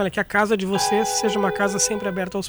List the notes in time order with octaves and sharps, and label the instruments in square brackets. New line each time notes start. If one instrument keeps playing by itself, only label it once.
[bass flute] G#4 [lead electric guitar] B4 [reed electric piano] G5 G#5